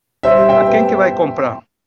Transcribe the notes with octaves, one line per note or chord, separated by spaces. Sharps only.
G3 C5 E5
E5 G5
B3